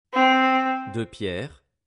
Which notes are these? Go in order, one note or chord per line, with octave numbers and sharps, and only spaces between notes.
C4